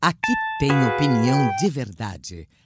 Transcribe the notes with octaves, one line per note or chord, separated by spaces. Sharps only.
A5
F#4 G#4 B4 F5
G5